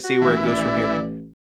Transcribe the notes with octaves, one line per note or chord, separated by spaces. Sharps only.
F#4
A1 E3
D5